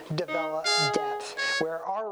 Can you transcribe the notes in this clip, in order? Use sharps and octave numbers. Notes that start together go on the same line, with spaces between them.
D#4
G#4 F5
C#5